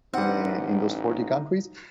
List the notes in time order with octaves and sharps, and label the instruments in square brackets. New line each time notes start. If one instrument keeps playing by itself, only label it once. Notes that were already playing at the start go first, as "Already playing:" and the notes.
[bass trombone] A1 [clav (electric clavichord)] G3 C4 [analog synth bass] D#4 [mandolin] F#5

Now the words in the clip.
uh, in those 40 countries.